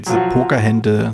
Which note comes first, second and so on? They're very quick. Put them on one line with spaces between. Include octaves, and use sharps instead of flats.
F#3 F3 F4 F#4